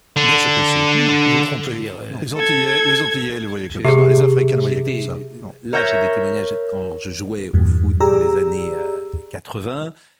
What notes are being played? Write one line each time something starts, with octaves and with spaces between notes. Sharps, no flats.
D3 D4
A4 G#6
C3 G4 G#4
A#4 C#5 E5 G6 G#6 A#6
E2 G2 A#2
G4 G#4 D5 A#5 E6